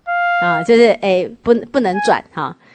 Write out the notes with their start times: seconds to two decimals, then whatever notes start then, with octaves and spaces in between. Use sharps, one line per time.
0.09 F5
1.94 G#5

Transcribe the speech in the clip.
啊，就是诶，不不能转哈，